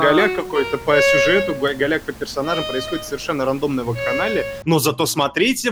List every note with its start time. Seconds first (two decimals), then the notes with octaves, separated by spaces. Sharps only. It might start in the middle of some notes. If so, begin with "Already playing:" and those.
0.17 F#4
0.55 A#4
0.93 C#5
2.45 D#5
3.97 C#5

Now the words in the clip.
голяк какой-то по сюжету, голяк по персонажам происходит совершенно рандомно в канале, но зато смотрите,